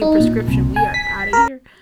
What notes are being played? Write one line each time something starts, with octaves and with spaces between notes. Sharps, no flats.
D#4
A#2
C2
G#5
B6
A#4